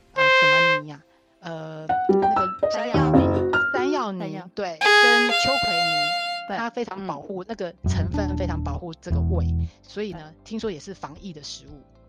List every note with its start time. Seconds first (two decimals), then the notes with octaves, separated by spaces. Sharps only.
0.18 C5
1.89 F#5
2.09 G3
2.22 G5
2.36 E6
2.63 D#5
2.94 D#2
3.14 F#1
3.36 F#4
3.53 F6
3.75 F#4
4.81 G#4
5.30 F5
7.84 E1 F#2
8.11 D#1 D4
9.10 E1 E2